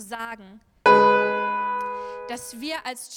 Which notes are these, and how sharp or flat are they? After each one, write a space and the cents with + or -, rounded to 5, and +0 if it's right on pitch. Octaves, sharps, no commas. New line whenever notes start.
G#3 +0 B4 +0